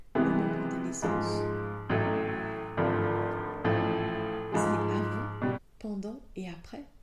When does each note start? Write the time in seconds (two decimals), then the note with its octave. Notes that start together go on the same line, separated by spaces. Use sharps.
0.15 C3 E3 G#3 B3
1.02 G#2 F3 G#3
1.89 A1 A2 F#3 A3
2.77 G#1 G2 D3 F3 A3
3.64 A1 A2 F3
4.52 G#2 F3 G#3
5.42 B2 G3